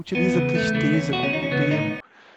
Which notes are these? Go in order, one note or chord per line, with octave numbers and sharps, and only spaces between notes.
E2 B3
C#3 E3
E2 A3
C#3 E3 A3
E2 C#4
B2 F#4
C#4
E2 D#4
C#4
C#3 E3 B3
C#4
A2 D#4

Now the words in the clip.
utiliza tristeza como um termo